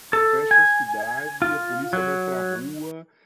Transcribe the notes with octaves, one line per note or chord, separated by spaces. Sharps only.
A4
G#5
F4
F#3